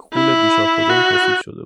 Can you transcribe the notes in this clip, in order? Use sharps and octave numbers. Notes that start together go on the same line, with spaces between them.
E4
F#4